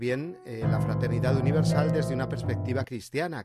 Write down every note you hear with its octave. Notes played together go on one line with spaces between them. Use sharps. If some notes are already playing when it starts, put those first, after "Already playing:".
F#4
C2 A2 D#3 G#3 B4 C6
A#1 A2 E3 F#3
A#4 C5 D#5 E5
G2 B3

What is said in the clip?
bien eh, la fraternidad universal desde una perspectiva cristiana,